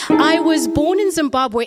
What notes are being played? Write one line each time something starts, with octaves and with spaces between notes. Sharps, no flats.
D#4 E4 G#4 A5